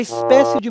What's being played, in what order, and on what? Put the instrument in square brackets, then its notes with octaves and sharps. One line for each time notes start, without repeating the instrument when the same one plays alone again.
[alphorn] A#2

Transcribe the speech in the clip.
espécie de